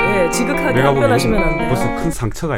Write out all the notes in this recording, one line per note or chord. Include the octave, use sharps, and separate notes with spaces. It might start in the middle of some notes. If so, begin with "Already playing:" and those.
Already playing: A#3 G4 A#4
C#4
F3
E4
A#3
C#4
F3
E4
A#3
C#4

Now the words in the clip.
그래. 예, 지극하게 내가 항변하시면 안 돼요. 무슨 큰 상처가